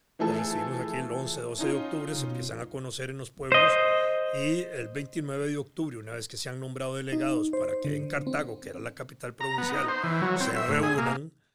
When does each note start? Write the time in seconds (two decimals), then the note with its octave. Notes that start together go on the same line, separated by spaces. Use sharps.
0.19 E3 F3 A3 E4 G#4 A4
1.59 C#4 D#4 F4
3.52 C5 D#5
7.12 D#4
7.53 C5
7.85 D3
8.27 C4
9.41 A#5
9.58 B3
9.74 D#4
9.88 C5
10.04 E3
10.22 F#3
10.41 C4
10.56 E5
10.69 A2
10.83 G#4
10.98 A#3